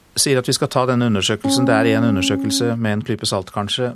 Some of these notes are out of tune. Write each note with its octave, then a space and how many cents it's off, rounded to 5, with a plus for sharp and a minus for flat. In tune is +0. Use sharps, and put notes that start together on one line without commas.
C#4 -25